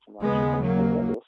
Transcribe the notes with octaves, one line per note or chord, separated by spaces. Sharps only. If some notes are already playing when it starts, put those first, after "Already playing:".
D#2 C#3 G#3 B3
F#3 A#3